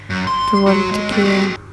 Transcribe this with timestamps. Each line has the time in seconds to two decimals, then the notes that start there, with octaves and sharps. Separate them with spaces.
0.10 F#2
0.27 C6
0.66 F#3 F#4
0.91 G#3
1.11 C4 A4
1.24 F#4 G#4